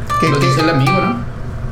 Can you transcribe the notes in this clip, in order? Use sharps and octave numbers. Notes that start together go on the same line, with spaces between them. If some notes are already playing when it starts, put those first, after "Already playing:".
D5
C5
D5
G#4
G4